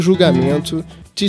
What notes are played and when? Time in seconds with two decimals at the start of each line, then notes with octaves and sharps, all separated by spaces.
0.14 E3
0.25 F3
0.34 C3
0.42 C#3
0.50 E3